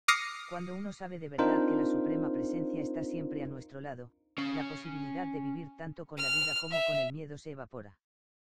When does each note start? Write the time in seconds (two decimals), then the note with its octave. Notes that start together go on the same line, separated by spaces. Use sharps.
0.08 D6 D#6 F6 A#6 C7 C#7
1.38 C4 D4 D#4 F4 A#4 C5
4.38 C#4 F5
6.18 F6
6.71 E5